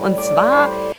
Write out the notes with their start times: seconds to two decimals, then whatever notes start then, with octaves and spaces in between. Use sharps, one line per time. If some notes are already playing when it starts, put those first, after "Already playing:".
Already playing: A2 G3
0.18 D5
0.52 A2 G3 C5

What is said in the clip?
Und zwar,